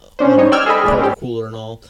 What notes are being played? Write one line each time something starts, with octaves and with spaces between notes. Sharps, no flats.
C#4 D4 C5
G3 D#4 C#5 D#5
D5 G5 E6 F6 G#6
G#4 A4 D#5 B5
A#2 G#3 D4
C4 C#4 G4